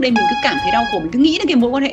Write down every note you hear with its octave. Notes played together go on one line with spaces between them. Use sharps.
G#5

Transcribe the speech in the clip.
đây mình cứ cảm thấy đau khổ, mình cứ nghĩ đến cái mối quan hệ